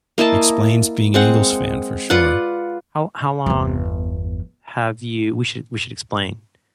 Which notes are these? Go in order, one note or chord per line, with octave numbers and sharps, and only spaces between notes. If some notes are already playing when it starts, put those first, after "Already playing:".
A#3 E4 D#5 A5
G#3 C4 F#5
F4 B4 D5 F#5
G1 E2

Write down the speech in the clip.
Explains being an Eagles fan for sure. How how long have you we should we should explain